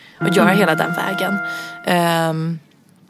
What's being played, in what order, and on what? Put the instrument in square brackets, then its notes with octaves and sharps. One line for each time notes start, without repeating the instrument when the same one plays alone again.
[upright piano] E3 [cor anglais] F5